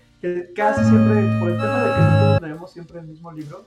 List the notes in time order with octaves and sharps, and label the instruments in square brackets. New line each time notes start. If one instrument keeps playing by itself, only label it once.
[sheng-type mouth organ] C#4
[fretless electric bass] A2 [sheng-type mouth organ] D#5
[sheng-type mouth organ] C#4 E6
[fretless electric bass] G#2 D#3